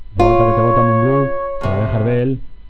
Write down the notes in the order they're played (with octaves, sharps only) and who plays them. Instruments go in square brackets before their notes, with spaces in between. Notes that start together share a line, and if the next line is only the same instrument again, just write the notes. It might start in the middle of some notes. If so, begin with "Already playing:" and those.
[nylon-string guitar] F4 [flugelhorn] C#5
[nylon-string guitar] F2 C3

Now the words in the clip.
Bota que te bota Mumbrú. Se la deja Herbel.